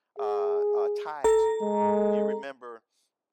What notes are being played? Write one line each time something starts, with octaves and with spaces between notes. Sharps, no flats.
G#4
A4 A#5
G#3